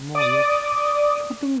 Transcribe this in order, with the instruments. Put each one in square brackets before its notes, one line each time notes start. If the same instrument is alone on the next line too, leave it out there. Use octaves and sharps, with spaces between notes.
[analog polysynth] D5 D6 D#6